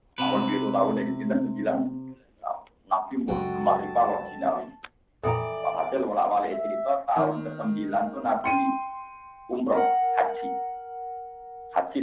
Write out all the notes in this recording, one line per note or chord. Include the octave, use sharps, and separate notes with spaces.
C3 B4
C#2 F#2 D3 F#4 D#5 G5 A5
F2 A#2 E3 A4 D5 E5 G5 A#5
E5
D#3
G5 C6 C#7 D#7
A#4 F#5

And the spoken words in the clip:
ampun biru tahun ini kita 9 tahun. Nabi pun gemar riba wa jinawi. Walhasil wala wali cerita tahun ke-9 itu Nabi umroh, haji. Haji